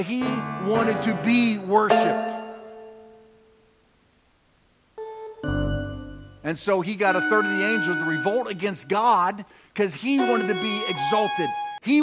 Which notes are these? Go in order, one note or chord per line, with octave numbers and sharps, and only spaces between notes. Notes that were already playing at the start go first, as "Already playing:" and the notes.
D3 E3 A3
E2 C#3 G3 B4 D5 G5
A3 F5
A4
G1 D3 C4 D4 F#6
D#4 F#5
F#4
C#6
G#5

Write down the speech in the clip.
he wanted to be worshiped. And so he got a third of the angels to revolt against God because he wanted to be exalted. He